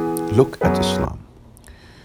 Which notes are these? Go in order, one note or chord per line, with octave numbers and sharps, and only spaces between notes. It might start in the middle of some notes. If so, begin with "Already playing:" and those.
Already playing: E3 B3 G#4 B4
F#2 F#3 B3 G#4 B4